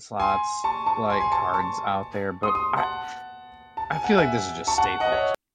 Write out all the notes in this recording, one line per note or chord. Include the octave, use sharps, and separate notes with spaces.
G#5 C6
A5 C#6
A5 C#6
G#5 C6
G#5 C6
A5 C#6
A5 C#6
C6 D#6
C6 D#6
F#5 A5
A5
G#5
F#5
E5 G#5
A5 C#6
F#5 A5
D#5 F#5
C#5 E5